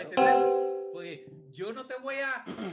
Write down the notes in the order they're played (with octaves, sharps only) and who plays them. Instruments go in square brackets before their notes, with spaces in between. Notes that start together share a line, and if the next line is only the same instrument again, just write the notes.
[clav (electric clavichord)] C4 [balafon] G4 B4 F#5